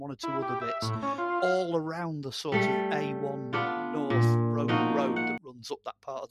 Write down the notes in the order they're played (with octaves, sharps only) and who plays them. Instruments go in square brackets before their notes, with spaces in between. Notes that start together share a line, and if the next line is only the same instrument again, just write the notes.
[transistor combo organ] E4
G4
E5
A2
C#4
F4
F5
[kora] G3 A3 A4
B3 D4 F4
A#2
F3 D#4 F#4
F#5